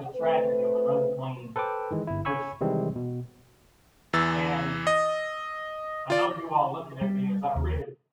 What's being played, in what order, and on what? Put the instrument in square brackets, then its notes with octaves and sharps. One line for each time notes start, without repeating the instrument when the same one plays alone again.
[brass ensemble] A3 C4 B4
[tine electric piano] A4 B4 C5 G5 D6
D#3 E3 G#3
G1 E4
C#5 G#5 B5 C#6 E6
C3 D#3 E3 G3 G#3 C4
B2
[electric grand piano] E2 E3 E6 A6
D#5
F4 D5
[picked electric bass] G3
D#2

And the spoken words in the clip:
the tragedy of an unclean Christian. And I know you all looking at me as I read